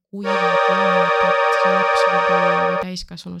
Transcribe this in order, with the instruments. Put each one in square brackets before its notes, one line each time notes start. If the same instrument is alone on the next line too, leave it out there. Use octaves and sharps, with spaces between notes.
[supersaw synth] A#4 C#5 D5 G5 D#6